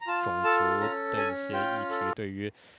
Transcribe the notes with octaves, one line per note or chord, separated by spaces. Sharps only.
A#5
F4 A5
A4 A5
C#4 A#5
C#4 G#5
F4 G5
A4